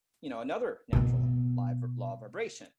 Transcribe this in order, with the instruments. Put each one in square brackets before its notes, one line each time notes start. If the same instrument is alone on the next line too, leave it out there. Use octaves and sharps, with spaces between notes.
[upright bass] B2 B3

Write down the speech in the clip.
you know, another natural law, law of vibration.